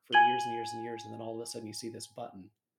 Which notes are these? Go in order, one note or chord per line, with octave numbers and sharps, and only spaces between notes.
G#5 G#6 D#7 F#7 G7